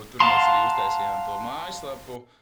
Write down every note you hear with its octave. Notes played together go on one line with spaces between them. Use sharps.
F5 F#5 A5 A#5 C6